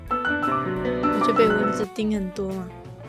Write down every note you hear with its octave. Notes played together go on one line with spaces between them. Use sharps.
B3 E6
D4 F#6
E6
C3 D6
F#3
B3
D4 E6
C3 D6
F#3 E6
F#6
B3 E6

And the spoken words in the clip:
我就被蚊子叮很多嘛，